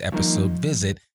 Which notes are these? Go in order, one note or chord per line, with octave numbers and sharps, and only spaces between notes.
G2 D#3 F3 A#3 D#4